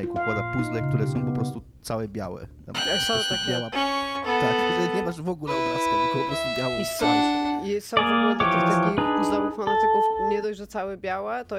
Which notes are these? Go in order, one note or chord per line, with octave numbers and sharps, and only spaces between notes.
F4
F5
A#2
D#4
C#3
B2
G4
B3
G5 F#6
C#4 C#6
B3 A4
E4 B4
E5
D4 F#5
A#3 G#4 D5
E3 F3 G4 C#5 D6
D4 D#4 G#4 B4
A4